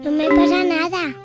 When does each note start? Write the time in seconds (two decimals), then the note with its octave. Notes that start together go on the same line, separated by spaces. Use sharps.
0.23 C#5
0.27 G4
0.31 D4